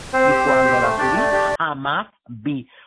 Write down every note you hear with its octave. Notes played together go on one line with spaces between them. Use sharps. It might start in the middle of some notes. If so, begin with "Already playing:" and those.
C4 C5
G4
C4
G4
A3
D4 G4 D5
A3
D4 G4